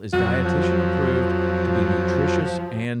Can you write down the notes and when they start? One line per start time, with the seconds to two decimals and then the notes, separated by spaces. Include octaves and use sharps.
0.13 F2 F#3 F#4
0.45 F3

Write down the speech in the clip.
is dietitian approved to be nutritious and